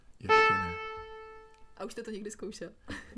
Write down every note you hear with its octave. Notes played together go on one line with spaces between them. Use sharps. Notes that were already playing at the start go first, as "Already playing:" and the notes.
A4